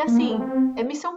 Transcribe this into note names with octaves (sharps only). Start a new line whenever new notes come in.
A#3
B3
A3
C4